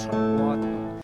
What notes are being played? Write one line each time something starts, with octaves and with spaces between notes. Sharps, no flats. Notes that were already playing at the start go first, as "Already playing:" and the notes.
Already playing: A2
A3
E3
A2